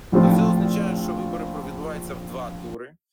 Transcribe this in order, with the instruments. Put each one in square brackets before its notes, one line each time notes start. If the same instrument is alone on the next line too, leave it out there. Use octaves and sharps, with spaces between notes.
[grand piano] A#1 A2 F3 C4 F4